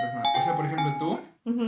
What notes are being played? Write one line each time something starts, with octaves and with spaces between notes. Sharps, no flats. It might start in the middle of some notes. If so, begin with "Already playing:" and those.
Already playing: C4 F5
G#5
F4 G#4 G5
C4 G#5